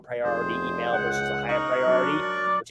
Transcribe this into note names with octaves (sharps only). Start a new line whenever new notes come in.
F1 G#4 C5
C#2 F#5
D#4 A#4 C#6 F#6
F#3 D4
D5